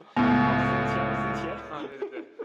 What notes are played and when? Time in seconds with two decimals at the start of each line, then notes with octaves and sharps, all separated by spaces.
0.17 C#2 A2 B3